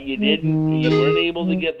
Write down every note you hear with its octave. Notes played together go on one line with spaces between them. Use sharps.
G#3
D#3
B4
G#4
F#3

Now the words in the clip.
you didn't, you weren't able to get